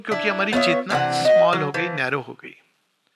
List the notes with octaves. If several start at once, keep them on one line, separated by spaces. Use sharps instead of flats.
D4 E4 E5
B3 F4 C#5 E5
C3 E3 D4 F#5
F#4 D#5
F#3
E3 F3